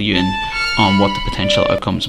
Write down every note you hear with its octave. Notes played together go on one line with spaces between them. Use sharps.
A5
F6 C#7
B5
D5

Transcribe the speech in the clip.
you in on what the potential outcomes